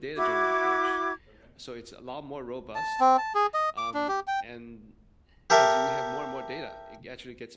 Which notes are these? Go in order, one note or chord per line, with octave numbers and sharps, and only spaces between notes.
E4 F#4 D6 G#6
A5
C4
A5
G#4
D#5
D6
D4
G4
G5
G4 A4 A#4 E5